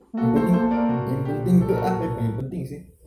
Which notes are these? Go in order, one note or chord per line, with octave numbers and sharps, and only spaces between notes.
A3
A#3 F#4 A4
A3 A4 C5
A#3 A4 C5
A#3 A#4 D5
C3 F#4
A2
A#2
A#2 G4
C3
A#2 A4
A#4
A#2 F#4 A4
A#2
A#2
A2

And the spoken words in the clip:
yang penting yang penting itu apa ya yang penting sih.